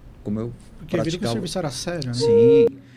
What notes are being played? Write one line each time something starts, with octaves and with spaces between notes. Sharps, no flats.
A#4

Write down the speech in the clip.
Como eu Porque praticava... viram que o serviço era sério, né? Sim.